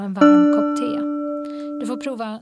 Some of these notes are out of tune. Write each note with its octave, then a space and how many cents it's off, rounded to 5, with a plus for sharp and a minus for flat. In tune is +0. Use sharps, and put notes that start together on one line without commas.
D4 +0 D5 +0 E6 +30